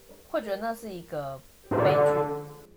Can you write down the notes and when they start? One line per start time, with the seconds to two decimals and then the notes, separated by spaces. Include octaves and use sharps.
1.71 G#2
1.78 A#2
1.85 D3